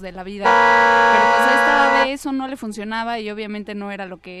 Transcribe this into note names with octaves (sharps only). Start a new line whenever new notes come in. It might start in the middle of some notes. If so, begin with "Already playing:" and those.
A#3 A#4 B4 C#5 G#5 B5